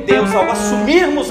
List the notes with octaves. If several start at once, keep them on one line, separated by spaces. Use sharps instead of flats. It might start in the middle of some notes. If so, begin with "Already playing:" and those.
C4
G3
A4
E4
G#3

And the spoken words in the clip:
Deus ao assumirmos